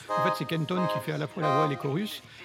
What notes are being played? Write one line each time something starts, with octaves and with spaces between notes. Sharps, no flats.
D#4 G#4 C5 D#5 G#5
D#4 G#4 C5 D#5 G#5
F4 C5 D#5 G5